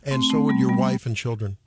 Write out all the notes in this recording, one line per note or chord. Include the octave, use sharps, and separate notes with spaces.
A3 C4
A3 C4
G3 B3
G3 B3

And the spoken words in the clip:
And so would your wife and children.